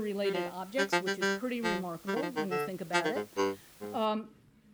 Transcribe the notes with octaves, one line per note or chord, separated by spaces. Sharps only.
G3
F3
G3
F3
G3
G3
F3
G3
D#3
F3
D#3
D3
F3
D#3
G#2
G2
G#2